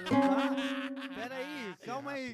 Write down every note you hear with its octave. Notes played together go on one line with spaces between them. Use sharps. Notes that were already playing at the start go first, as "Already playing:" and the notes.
C4 C#4